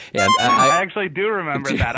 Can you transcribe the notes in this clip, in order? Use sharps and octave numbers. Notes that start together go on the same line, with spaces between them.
F5
C6
F#5
C#6
D6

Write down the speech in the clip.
And I, I, actually do remember that.